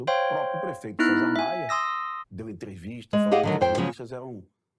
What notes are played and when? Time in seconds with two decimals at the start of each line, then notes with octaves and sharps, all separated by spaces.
0.07 C5 C#5 F5 G5 C6
0.99 B3 D#4 E4 F6 F#6
1.36 E5 G#5
1.69 C6 D#6 E6 A#6
3.13 G#3
3.32 G4 G#4 D#5 F5 F#5
3.43 D3 D#3 F#3
3.61 F2 C5 G5
3.77 C#3 F3 F#3 C#4